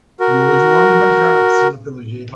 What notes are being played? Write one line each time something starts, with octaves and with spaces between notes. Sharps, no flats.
F#4 A#4